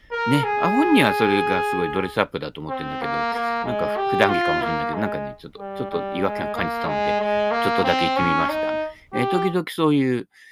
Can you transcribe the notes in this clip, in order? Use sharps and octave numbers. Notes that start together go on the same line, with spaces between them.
A#4
G#4
C4
A#3
A#3
G#3
G4
F4
A#3
G#3
G3
G3
G#3
A#3
G#3
G#3
A#3
C4
C#4
D#4
G4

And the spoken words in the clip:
う、ね、あ、本人はそれがすごいドレスアップだと思ってるんだけど、なんか普段着かもしれないけど、なんかね、ちょっと、ちょっと違和感感じたので、ちょっとだけ行ってみました。えー時々そういう、